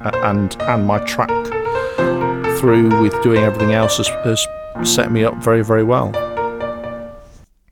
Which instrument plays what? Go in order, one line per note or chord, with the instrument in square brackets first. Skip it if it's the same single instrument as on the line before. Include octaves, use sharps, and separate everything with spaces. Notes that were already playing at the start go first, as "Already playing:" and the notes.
Already playing: [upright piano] A#2
C5
D#5
D5
A#4
A4
A#4
C5
C3 F3 C5
A#4
A4
A#4
A#4
A#4
C5
C5
D5
D#5
A#2 F3
D5
A#4
D5
D5